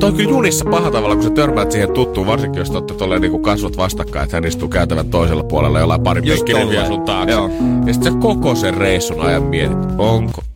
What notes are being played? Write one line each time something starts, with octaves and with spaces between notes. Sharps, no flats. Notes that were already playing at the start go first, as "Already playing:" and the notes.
Already playing: D#3 F#3
A#4
G#3
D#4
A#3
F#4
C#3
G#3
D#4
G#3
G#3
B3
A#2
A#3
A#2
B3
A#4
E3
E4
B2
F#4
E3
A#3
C#3
F#3
A#2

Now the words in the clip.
Toi kyllä junissa paha tavalla, kun sä törmäät siihen tuttuun, varsinkin jos te olette tolleen niin kasvot vastakkain, että hän istuu käytävän toisella puolella jollain pari tolleen. sun taakse. Joo. Ja sit sä koko sen reissun ajan mietit, onko,